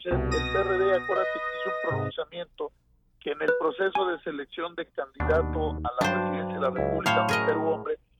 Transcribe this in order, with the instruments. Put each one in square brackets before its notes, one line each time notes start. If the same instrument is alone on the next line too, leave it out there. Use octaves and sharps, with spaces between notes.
[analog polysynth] C2 [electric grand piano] B2
[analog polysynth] D#6 A#6
[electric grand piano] B4 D#5
[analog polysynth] G#2 C3
[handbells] B4
G#5
[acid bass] D#2 [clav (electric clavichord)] B2 D4
[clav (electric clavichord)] G2 [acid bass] F#3 [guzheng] D4 C5
[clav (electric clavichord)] C#2 E4
[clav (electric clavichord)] A2 [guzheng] C5 C#5 F5
[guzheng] G#4 A#4 D#5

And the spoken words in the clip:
el PRD, acuérdate que hizo un pronunciamiento que en el proceso de selección de candidato a la presidencia de la República, mujer u hombre,